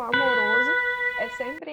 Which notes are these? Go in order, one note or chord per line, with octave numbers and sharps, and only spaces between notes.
B4